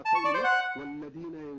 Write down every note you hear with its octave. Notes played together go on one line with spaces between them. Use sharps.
A5
C#6
D5
C5
F#5